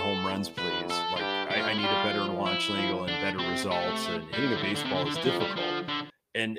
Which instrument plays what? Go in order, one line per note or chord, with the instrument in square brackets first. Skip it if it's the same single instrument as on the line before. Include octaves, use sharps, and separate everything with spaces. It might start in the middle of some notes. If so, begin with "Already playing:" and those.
Already playing: [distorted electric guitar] A4
[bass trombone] E2
[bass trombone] F2 [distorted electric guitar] B4
[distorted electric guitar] A4
F4
[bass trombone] G2 [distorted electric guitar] G4
[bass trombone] A2 [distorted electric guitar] G4
[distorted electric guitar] F4
E4
[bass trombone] G3 [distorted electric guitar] F4
[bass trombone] F3
[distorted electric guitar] E4
[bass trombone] F3
[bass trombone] D3 [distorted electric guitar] D4
[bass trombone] C3 [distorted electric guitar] C4
[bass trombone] C3 [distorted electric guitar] A3
[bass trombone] A2 [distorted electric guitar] G3
[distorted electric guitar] D3
E3
D3
C3
D3
D3
E3
[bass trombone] F2 [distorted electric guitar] F3
[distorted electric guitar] G3
[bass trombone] D3 [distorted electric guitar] F3
[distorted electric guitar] D3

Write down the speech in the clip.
home runs, please. Like I, I need a better launch angle and better results, and hitting a baseball is difficult. And